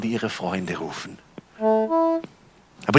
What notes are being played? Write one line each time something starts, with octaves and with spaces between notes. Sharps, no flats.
A3
E4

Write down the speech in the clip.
die ihre Freunde rufen. Aber